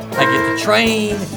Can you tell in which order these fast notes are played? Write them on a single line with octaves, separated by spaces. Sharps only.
A#4 C5 E4